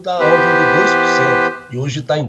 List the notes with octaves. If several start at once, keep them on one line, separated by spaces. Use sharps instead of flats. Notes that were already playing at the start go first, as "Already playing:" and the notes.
E3 B3 G4 B4 C5